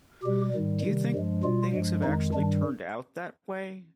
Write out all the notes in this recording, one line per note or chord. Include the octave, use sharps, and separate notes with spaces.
B2 G3 G4
G#2 D#3 G3
C3 D#3 G3
G2 F3 G#3
B2 G3 F4
G2 F3 G#3
F2 D#3 G#3 D#4
G2 D#3 G3 D4